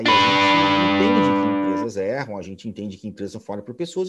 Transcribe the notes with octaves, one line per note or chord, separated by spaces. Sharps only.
D4 B4